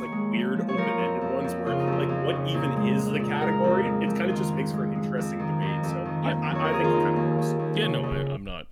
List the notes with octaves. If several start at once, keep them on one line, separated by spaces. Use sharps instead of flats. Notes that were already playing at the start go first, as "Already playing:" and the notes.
Already playing: D#2 A#3 C#5
G#3
F3
F3
C#5
F3 A#4
F2
F2
F2
C#3 F4
D#4
F2
F4
F2
C#3
A#2
G#3
G#3
A#2
G#3 A#4
F2
G#3
F2
D#3 F4
G#2
G#3
G#3
F2
D#3
F2
F2
D#3
A#3
F2
C#5
A#4
D#3 G#4
F4
D#3 D#4
D#2
D#2
D#2
C#3
C#3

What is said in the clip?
like weird open-ended ones where like what even is the category? It kind of just makes for an interesting debate. So Yeah. I, I, I think it kind of works. Yeah, no, I, I'm not.